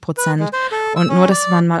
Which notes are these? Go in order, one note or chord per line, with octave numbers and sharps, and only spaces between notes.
B4
G#3
C5
A4
E6
C#4
D5